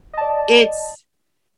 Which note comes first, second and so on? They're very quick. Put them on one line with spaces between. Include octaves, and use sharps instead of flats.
D#5 A5 D5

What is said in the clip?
it's